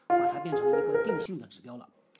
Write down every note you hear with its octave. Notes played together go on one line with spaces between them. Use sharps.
F4
G#4
A#4
A#4
A#4